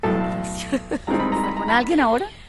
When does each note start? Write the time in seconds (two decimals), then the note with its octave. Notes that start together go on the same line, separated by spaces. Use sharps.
0.03 B1 A2 F#3 A4 A5
1.07 G2 D#3 G#3 C4 D#4 A#5
1.20 B5
1.32 A#5
1.44 B5
1.57 A#5
1.68 B5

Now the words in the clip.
Gracias. ¿Está con alguien ahora?